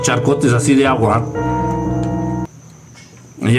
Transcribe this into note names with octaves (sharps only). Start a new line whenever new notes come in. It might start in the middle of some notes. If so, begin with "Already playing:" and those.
Already playing: D#2 B4
D3
D3
D3
D#2
D#2
B1 A#4
E3
B1
E3